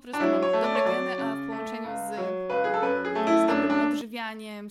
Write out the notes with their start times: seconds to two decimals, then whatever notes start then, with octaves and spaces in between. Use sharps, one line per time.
0.13 D4
0.20 F#3 E4
0.43 C#5
0.53 A3
0.64 D5
0.75 C#5
0.85 F#3 D5
1.18 C#3
1.52 A3
1.84 C#2
2.17 F#3
2.50 C#2 B4
2.64 G#4
2.74 A4
2.82 F#2 B4
3.05 G#4
3.15 A3
3.27 E4
3.48 F#2 D4
3.70 D4